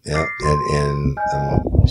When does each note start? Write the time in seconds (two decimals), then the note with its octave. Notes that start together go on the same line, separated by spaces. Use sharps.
0.14 D6 F6 A6 A#6 C7
0.40 F#4 C6
1.17 D#5 G#5 F6 G6